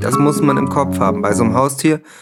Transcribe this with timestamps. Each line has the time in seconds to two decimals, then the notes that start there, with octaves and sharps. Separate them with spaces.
0.12 G#3 C#6 E6
0.36 G#3
0.47 B5 D6
0.59 F#2
0.83 F#2
1.06 G#3
1.29 F#2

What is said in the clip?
Das muss man im Kopf haben. Bei so einem Haustier